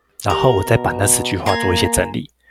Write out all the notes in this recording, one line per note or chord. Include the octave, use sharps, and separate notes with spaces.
G4 A#4
B2
A#3 G#5 A#5 C6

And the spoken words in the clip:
然后我再把那十句话做一些整理，